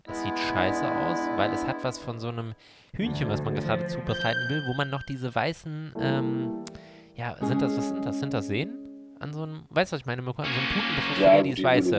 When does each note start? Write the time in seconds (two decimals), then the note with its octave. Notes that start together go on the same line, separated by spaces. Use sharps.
0.07 G#3 B3 E4
0.54 D4
3.01 D2
3.58 F3
4.10 G6
5.95 E3 G3 A3 A#3 E4
7.41 G#3 C#4 G#4
10.44 A#3 C#4